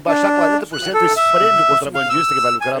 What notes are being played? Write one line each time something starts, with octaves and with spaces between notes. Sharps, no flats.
D4
F#6
A4
E5
F5
E6
G#5